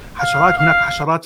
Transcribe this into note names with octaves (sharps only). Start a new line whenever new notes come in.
F5
F5